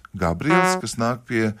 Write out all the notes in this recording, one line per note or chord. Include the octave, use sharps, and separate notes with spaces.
F#3